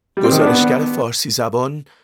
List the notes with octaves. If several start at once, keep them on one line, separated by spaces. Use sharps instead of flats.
G3
C4
D#3
D4
B3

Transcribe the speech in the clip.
گزارشگر فارسی زبان